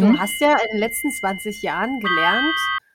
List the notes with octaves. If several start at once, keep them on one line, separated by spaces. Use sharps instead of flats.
C7 F#7
C#6 D#6 G6 B6 F#7 G7